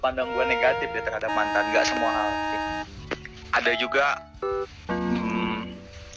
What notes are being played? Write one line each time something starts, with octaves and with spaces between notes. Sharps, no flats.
A#4 F5
D#4 G#5 A#5
E5 G#5
G4 B4 E6
F#3 A#3 C4 F4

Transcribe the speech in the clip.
pandang gua negatif ya terhadap mantan, nggak semua hal sih. Ada juga, hmm,